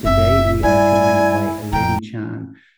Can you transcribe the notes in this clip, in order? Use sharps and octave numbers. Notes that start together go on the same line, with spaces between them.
F#1 C4 E5
G2 E4 D5 G#5
F2 B2 G5 A#5